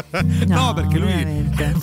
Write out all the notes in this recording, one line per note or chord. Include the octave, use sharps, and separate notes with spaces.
F#2 D#3 F#3 B3
F2 D3 F#3
C2 C3 D#3 G#3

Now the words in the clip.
No, perché lui veramente.